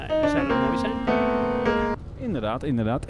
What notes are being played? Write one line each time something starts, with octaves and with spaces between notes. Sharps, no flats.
D#4
D4
C#4
A#3 C4
A3 B3
G#3 A#3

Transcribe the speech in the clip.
zou dat mooi zijn. Inderdaad, inderdaad.